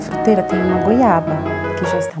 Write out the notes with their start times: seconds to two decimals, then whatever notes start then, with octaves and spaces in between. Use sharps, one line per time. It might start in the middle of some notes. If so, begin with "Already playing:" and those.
Already playing: A#1 G#2 D#3
0.12 D#4 F#4
0.50 F#1 E2 B2 E4 G#4
0.69 D#4 F#4
0.88 E4
1.08 D#4
1.26 F#1 F#2 D#3 E4
1.45 E4 G#4
1.64 G#4 B4
1.83 A#4 C#5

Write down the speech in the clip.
fruteira tem uma goiaba, que já está